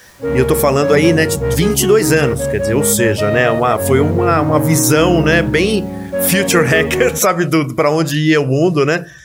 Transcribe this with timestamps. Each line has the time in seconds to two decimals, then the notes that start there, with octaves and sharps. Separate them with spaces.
0.23 C#2 C#3 A#3 C#4 A#4
0.81 F#2 C#3 F#3 A#3 C#4 C#5
1.02 C#5
1.21 A#4
1.40 C#2 C#3 F#3 A#4
1.60 G#4
1.80 F#4
1.99 C#2 C#3 A#3 D#4
2.19 A#4
2.39 C#5
2.58 G#2 G#3 C#4 C#5
2.78 A#4
2.98 C#5
3.17 D#2 C#3 A#3 D#5
3.66 D#5
3.77 F#2 C#3 A#3 C#5
3.96 A#4
4.16 A#4
4.36 A#2 A#3 C#4 D#4
4.95 C#2 C#3 G#3 C#4
5.53 G#2 F#3 C#4
6.12 F#2 F#3 A#3 C#4 C#5
6.32 C#5
6.51 A#4
6.71 D#2 D#3 A#3 C#4 G#4
6.92 F#4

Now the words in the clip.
e eu tô falando aí, né, de 22 anos, quer dizer, ou seja, né, uma, foi uma, uma visão, né, bem future hacker, sabe, do, para onde ia o mundo, né,